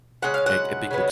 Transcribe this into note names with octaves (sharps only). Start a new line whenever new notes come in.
C#3 G#3 F#5
F5
F#5
C#3 G#3 B3